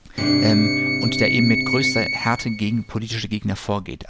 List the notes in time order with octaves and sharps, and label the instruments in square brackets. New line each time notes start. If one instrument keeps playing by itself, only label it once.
[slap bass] G#2 [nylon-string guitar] C3 D4 [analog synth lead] C#7